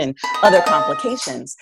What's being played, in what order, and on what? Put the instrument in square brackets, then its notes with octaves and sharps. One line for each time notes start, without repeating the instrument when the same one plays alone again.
[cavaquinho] B5
D#5
A5
F5
D#5